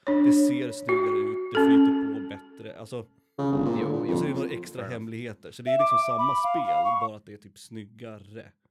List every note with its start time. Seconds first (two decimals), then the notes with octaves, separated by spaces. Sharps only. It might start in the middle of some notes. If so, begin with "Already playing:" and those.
0.07 D4 C#5
0.89 F#4
1.55 C#4 A4
3.38 C#3
3.52 G1
3.65 A#2
3.81 D3
3.93 A#2
4.08 F2
5.66 E5
5.79 D6
6.18 B5
6.43 F5
6.64 F5
6.85 C#6